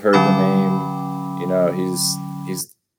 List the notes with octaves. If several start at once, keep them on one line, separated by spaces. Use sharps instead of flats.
D3 F#3 C#4 G5 B5 D6